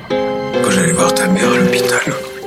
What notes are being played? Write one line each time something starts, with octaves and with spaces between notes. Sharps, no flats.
G#3 C4
B2 C5
G#3 C4
B2 D5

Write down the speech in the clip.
Quand j'allais voir ta mère à l'hôpital,